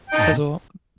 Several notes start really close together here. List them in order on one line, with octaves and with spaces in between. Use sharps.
G5 D#4 A5